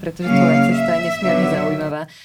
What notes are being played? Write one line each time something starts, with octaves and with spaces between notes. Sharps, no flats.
C#3 F#3 A#3 C#4 F5
E5
D3 F#3 B3